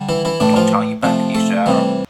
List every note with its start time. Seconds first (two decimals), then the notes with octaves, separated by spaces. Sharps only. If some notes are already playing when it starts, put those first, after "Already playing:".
Already playing: D3 G3
0.09 E3 E4
0.25 E3 E4
0.40 A2 E3 A3 D4
0.56 F3 F4
1.03 C3 F3 A3
1.35 A3 A4
1.66 C3 E3 G3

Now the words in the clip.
通常一般比利时艾尔